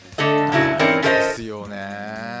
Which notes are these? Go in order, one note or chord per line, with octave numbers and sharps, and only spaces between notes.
D3 A3 A4 D#5
A#2 C#3 E4 F#4
E3 C4 C#4 D#4 A#4 D5
C#4 F4 A4 A#4 C5 D#5